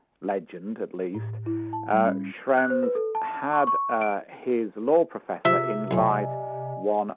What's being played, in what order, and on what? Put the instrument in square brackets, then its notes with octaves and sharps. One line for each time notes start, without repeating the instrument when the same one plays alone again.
[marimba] A2
E4
A5
G3
C#4
[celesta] F#6
C5
B4
A4
A5
C#6
C#6
D7
[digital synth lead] C3 [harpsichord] F3 [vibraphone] G#4 [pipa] E5
[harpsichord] B1 F2 [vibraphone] D5 D#5 G#5